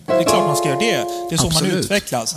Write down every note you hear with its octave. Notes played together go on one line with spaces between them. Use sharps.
F#3 E4 C5 E5 F5
F4 G#4 A4 C#5 D5 E5